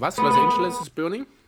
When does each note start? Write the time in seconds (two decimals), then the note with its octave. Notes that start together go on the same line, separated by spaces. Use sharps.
0.18 B3
0.31 B3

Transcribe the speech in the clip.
Was? Los Angeles is Burning?